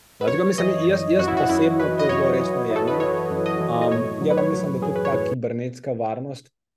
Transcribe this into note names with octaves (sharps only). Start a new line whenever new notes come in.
B4
F#2 C#5
E3 D#5
F#2
F#2 F#4
E4
F#4
F#2 E4
E3 B4
D#5
F#2 C#5
E3
E3
A4
B4
E3 C#5
F#2
D#5
E3
D#5
A2 C#5
F#3
B4
C#5
F#3
F#3 G#4
B4
C#5
A2